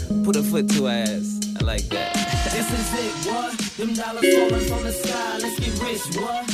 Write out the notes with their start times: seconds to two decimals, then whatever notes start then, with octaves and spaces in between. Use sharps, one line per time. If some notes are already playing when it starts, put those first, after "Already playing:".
0.10 G#3
1.92 E4 F5
4.22 C#4 F4 F#4 C#5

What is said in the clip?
Put a foot to her ass. I like that. this is it, what? Them dollars falling from the sky, let's get rich, what?